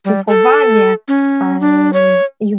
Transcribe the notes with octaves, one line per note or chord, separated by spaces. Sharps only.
G3
A4
C#4
D4
C#5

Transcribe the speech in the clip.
kupowanie ich